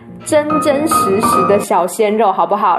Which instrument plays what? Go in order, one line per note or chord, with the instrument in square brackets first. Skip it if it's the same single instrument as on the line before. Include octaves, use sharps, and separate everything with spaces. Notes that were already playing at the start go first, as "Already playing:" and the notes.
[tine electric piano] A#1
G#2
[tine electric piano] F3 [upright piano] D#6
[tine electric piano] A#3
[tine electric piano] A#1 [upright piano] D#6
[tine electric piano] G#2
[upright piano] D6
[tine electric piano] F3 [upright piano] D#6